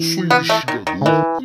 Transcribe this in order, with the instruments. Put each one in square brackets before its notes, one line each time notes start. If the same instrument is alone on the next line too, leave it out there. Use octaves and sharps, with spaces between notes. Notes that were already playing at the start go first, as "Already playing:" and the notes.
Already playing: [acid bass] E3
[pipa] B3
A3
D#3
D#3
[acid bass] C#3
[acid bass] D#3 [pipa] E3